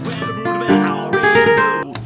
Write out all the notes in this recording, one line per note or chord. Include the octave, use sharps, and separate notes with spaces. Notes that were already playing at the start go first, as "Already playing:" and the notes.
Already playing: C3
D5
F4
D3 G3 A#3 D4
G4
G#4
A#4
A#4
C5